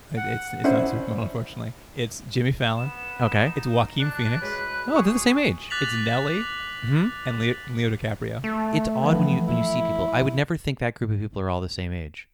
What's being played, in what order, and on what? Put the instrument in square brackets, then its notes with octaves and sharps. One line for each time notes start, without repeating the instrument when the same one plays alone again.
[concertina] F#5
[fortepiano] C#4 D4 E4 C5 F#5
[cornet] B3 [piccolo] E7
[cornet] D#4
[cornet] D4 [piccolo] F#6
[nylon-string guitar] F#3 G#3 [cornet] B4
[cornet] G#4 [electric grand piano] C#6
[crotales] D6 F#6 A6 B6 F7 F#7
[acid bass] A3
[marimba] E3 F3 G3 [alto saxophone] B3
[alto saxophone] E4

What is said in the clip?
It- It's it's not Supermodel, unfortunately. It's Jimmy Fallon. Okay. It's Joaquin Phoenix. Oh, they're the same age. It's Nelly Hmm. and Leo, Leo DiCaprio. It's odd when you when you see people. I would never think that group of people are all the same age.